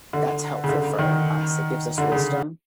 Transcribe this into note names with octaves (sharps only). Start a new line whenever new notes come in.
D3
C#3
D3
D#3
D3
C#3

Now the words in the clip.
that's helpful for us. It gives us wisdom.